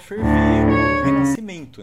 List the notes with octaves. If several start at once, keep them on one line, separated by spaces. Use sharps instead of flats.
D2 A2
C#5
C#3